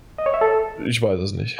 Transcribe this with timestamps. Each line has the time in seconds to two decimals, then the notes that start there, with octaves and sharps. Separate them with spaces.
0.18 D#5
0.26 C#5
0.34 E5
0.41 A4